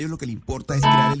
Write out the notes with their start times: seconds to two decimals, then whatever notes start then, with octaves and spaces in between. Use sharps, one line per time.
0.69 C#3
0.83 A3 E4 A5 A#5